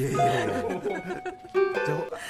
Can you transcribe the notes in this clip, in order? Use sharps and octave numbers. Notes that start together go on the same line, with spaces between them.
G#4 B4 F5
F#5
F#4 G4
A4 B4 C5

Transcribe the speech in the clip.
いやいやいやじゃあ